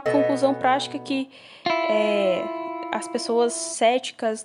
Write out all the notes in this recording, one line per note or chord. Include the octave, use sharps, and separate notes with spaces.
B2 B3 A4 D#5
E4 F4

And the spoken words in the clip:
conclusão prática que é, as pessoas céticas